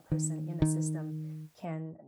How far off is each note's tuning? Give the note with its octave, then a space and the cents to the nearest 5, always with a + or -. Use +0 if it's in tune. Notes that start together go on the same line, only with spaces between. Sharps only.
D#3 -5
D#3 +0